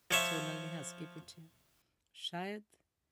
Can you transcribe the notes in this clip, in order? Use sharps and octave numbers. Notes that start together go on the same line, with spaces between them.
F3 C#5 E5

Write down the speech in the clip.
ਸੋਨਲ ਨੇ ਹੱਸ ਕੇ ਪੁੱਛਿਆ। ਸ਼ਾਇਦ।